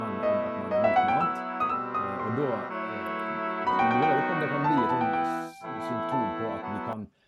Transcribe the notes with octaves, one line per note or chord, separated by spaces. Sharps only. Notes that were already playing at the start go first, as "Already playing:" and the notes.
Already playing: B2 A3 E4
D#5
F#3 B3 E4 D#5
E5
F#5
G5
E6
D#6
B2 G3 C4 E6
D#6
C6
F#3 A3 E4
D#3 F#3 B3 D#4 F#4 B5
G5
G5
G5
E3 B3 E4 A5
B5
A5
G5
G5
A2 E3 B3 E4
A5
F#3 B3 E4